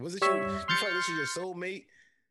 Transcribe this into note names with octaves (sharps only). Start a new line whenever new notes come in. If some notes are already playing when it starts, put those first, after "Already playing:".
G3 C#5 E5
C6 F6 G6 A6 C#7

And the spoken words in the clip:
Was it your? You feel like this is your soulmate?